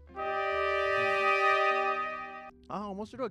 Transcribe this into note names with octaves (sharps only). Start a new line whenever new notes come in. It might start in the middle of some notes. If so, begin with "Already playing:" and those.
G4 D5 D#5